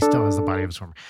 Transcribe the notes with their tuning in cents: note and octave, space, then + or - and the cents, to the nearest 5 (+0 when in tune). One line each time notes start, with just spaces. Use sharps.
D4 +0 A4 +0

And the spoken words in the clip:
still has the body of a swimmer.